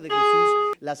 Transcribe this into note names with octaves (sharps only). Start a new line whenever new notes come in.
G#4